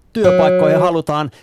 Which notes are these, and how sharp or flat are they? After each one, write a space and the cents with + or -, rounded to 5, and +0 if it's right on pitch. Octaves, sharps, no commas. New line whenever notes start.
F#3 -25